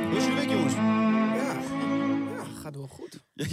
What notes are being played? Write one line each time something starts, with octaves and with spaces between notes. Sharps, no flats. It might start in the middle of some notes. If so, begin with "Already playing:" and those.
Already playing: A2 E3
C4
A2 E3
A3
C3 E3
C4
A2 E3 C#4